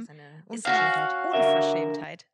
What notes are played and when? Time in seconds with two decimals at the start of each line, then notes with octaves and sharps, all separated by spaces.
0.65 C#4 F#4 F5
1.33 D3 A#4 E5